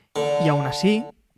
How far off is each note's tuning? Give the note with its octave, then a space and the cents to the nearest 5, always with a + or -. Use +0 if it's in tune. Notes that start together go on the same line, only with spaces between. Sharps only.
D3 -10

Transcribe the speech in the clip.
y aún así,